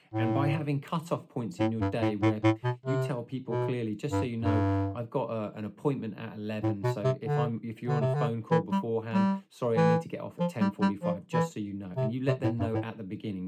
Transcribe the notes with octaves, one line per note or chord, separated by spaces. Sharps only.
A2
A2
G2
A2
A2
A2
B2
C3
B2
G2
G2
A2
B2
C3
D3
D3
C3
D3
E3
G3
G3
E3
F3
G3
G3
F3
E3
C3
C3
A2
G2
A2